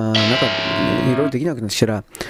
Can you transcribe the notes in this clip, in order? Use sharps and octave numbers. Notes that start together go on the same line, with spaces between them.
C#4 E5